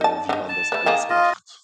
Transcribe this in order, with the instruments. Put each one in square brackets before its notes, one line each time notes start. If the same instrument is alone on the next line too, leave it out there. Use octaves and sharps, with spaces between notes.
[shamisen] D#4 A5
D3 D#3
[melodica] A5
[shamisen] A3 B4
D#3 A#3 G#4
[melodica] F4 D#5